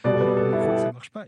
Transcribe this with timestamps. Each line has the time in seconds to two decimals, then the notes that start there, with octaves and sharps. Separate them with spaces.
0.04 B2 G3 D5
0.14 A4
0.21 B4
0.37 A4
0.53 E4
0.61 A4
0.69 G4